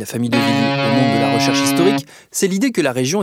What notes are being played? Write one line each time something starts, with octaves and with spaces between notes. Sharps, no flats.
C#3 C#4